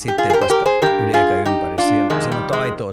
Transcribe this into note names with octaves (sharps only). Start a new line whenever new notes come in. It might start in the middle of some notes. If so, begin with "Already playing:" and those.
Already playing: G#2
G4
F4 G#4
G#4
G4 A#4
C5
G4 A#4
G#4 C5
G2 D#3 G4 A#4
F4 G#4
D#4 G4
D4 F4
F2 C3 D#3 G#3
G3
G#3